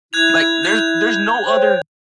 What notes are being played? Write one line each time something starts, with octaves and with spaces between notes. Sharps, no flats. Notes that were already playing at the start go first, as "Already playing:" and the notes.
E4 F#6 G#6 F7
E4 G6
C5 C#5 G5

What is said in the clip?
like there's there's no other.